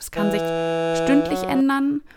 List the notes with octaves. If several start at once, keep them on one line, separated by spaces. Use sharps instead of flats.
E3
F#3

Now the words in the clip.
Es kann sich stündlich ändern.